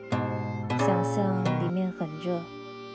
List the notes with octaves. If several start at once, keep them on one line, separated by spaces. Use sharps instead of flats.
G#2 B2
B2
A#2 C#3
B2 D#3